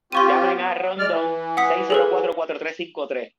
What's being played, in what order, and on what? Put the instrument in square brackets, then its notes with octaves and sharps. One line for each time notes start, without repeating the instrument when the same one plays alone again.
[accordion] C4 F4 G4 [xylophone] C6 C#6 D#7
[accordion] B3
G#3 D5 F6
E3
[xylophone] F#5 D#6 B6
G#4 A4 B4